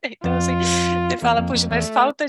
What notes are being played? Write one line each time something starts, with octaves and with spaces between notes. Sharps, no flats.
F2 F4
E2 A#3
F2
F2
E2 A3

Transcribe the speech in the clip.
Então, assim, você fala, puxa, mas falta